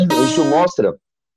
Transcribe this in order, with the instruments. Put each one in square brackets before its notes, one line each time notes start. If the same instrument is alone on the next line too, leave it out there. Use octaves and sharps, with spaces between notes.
[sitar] D#4